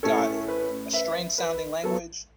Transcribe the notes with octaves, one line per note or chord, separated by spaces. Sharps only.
A2 A3 C#4 A4 C#5
B4
B4 E5
B4
F#3 B3 A4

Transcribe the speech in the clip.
got it. A strange sounding language,